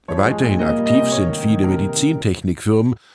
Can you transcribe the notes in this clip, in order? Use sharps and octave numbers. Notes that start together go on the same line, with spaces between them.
F3 C#5
G#3
A#2
A#3 D#5
G3
D#5
C3
A#3 C#5
D#3
D#3
C3 A#4
D#3
C3